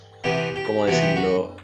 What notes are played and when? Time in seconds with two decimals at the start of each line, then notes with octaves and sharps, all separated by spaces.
0.24 C3 E3 B3 G4
0.56 G4
0.88 C3 E3 B3 F#4
1.02 G4
1.16 F#4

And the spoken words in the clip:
¿Cómo decirlo?